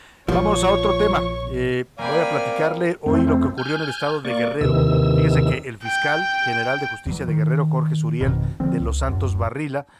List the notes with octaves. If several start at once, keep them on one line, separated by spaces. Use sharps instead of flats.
A#1 F3 C#5 C#6
A#3 C4 D5 F5 G#5 B5
F2 A3 C4
G#5 F6 G6
A#3 D5 C#6
D#2 C3 D#3 E3 E6
G5
E2 E3 F#3
D#3
G#1 F2 B2 D#3
D3 F3 C4
C#2
D1 F#2